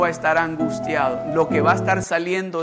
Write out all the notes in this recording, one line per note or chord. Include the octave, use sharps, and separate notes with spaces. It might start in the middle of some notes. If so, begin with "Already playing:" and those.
Already playing: B2 G#3 E5
B2 G#3 E5
F#5
F#5
E5
D#5
A2 F#3 A3 E5